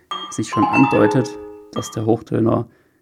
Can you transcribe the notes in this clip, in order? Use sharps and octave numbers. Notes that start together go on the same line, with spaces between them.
D6
C6
G#5
A#5
D#6
D#4 G#4 C5
D6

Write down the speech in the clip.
sich schon andeutet, dass der Hochtöner